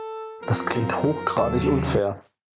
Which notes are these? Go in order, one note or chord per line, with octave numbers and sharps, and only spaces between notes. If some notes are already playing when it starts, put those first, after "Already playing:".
Already playing: A4
F#2 F3 C4 A#4
D#2 C#3 F#3 A4